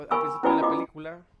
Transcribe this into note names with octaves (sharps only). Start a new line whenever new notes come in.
A#4 G#5 B5 C#6 E6
C#4 E4 B4 D5 G#5 B5
F4 D#5 D6